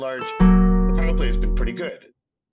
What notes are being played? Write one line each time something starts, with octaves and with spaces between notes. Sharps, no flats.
A4 E6
D#1 F#3 A#3